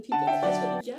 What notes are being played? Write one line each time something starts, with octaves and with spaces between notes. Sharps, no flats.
D3 F#5 A5
D3 E5 G5
F#3 D5 F#5